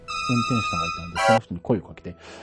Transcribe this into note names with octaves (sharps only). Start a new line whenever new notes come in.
D#6 E6
C#5 E5 G5 B5 F6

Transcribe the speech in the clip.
運転手さんがいたんで、その人に声をかけて、